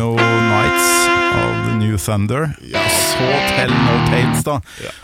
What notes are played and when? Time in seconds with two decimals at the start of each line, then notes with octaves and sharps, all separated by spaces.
0.16 C4 F4
2.74 F#3 E4
3.28 G3 C4
3.68 D#2 A#2